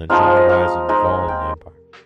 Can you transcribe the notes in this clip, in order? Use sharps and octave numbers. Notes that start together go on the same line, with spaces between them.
F3 G#3 C4 D#4 F5
F5
D#5
F5
G#3 D#4
G5